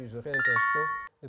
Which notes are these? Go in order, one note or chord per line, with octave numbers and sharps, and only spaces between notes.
A6
F6
A#6
A6
C#6